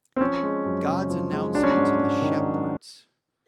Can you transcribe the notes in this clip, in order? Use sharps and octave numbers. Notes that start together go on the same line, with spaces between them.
C4
F3 C#4
G#3
F#2
C#3
F3
G#3
F#3 D4
C#4
D4
G#2
G#2
D#3
F#3